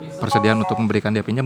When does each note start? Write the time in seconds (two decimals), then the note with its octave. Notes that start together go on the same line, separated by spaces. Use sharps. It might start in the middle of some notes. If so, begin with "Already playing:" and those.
Already playing: D#4 A#4 C#5
0.10 C#5
0.31 C#5 G#5 C#6
0.53 C#5
0.63 F#5 A#5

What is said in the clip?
persediaan untuk memberikan dia pinjam.